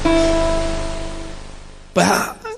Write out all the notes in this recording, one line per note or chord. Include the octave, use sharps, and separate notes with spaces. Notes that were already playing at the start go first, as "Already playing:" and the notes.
E4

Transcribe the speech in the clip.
but